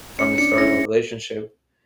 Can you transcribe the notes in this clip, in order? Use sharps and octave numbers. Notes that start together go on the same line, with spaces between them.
C#4 C#7
D4 C#7
C#4 E4 A#6